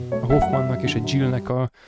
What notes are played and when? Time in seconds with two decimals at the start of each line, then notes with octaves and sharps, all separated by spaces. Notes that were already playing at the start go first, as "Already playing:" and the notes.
Already playing: B2
0.12 A3 C#5
0.30 F#2 E5
0.42 F#5
0.48 G3
0.53 E5
0.67 F#2
0.85 D3
1.04 F#2
1.22 G3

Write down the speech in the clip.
a Hoffmannak és a Jillnek a,